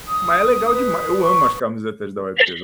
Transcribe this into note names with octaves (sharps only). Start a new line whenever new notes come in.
D#6
B4
C#6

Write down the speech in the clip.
Mas é legal demais. Eu amo as camisetas da UFTV.